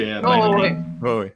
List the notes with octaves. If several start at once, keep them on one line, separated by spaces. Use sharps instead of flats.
F3
A#3
F3
B3
E3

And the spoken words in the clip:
Euh, oh, ben, oui.